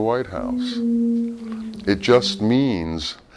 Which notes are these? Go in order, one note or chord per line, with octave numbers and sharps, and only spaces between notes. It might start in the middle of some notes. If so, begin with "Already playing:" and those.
B3
A#3
A3
G3
G3